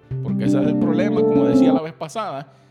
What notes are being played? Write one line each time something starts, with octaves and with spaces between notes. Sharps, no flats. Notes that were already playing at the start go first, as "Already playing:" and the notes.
C3
G3
D4
A#3
A3
A3
A4
C#4
C4